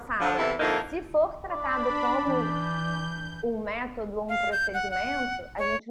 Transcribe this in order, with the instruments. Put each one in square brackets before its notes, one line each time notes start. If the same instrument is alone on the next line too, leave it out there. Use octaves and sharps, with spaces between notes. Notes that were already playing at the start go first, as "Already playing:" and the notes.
[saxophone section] D3 F3
E2 C3 E3 E4 A4
F2 D3 F3 A#3 D#4 E4
[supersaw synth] D4 B5 [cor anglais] D5
[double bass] E3 [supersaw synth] G6
[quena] F5
G6
F#5
F#5
C#5